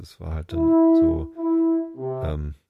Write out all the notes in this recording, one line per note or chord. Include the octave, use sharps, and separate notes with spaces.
E4
E4
C3